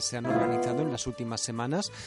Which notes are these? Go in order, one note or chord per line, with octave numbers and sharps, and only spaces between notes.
E4
F4
B3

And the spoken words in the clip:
se han organizado en las últimas semanas.